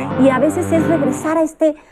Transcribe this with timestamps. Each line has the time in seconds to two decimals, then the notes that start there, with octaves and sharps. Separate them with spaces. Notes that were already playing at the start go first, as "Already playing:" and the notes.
Already playing: G2
0.09 D3 F3 A#3
0.75 D3 F3 A#3
1.10 C3
1.18 A#2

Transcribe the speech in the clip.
Y a veces es regresar a este,